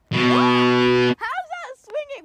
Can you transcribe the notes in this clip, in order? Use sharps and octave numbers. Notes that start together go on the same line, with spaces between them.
B2